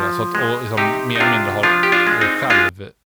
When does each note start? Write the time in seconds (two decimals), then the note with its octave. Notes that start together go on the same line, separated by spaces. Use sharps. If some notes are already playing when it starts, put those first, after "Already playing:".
Already playing: F3
0.35 G#3
0.77 C3 D#4 G4
1.15 D#4
1.20 C3 D4 F4
1.63 F3 D4 F4
1.83 G4
1.92 D4 F4
2.07 G#3
2.21 C4 D#4
2.50 G#3 D4 F4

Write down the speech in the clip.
Då. Så att, och liksom, mer eller mindre har eh, själv